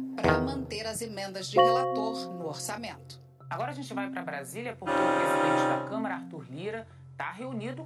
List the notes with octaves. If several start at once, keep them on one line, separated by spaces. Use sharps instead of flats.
E2 D#3
F#4 C5 F5 C#6 A#6 F#7
D#3 G3 C4 C#4 D#4 F4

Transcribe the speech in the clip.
para manter as emendas de relator no orçamento. Agora a gente vai para Brasília porque o presidente da Câmara, Arthur Lira, está reunido